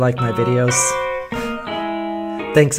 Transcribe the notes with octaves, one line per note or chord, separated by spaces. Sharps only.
F#3 E6
F#4 C5 B5 D6
A#3 A#4 D#5
G#3 E4 G#4
D#4 F#4 G#4 A#4